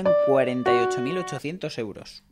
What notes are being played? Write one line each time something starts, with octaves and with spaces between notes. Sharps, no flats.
D5
F#4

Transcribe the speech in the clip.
en 48.800 euros.